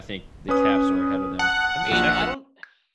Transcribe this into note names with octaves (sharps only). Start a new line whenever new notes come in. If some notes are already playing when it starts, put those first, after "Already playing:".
C#4 B4 D#6
F#5 A5
A#1 A#2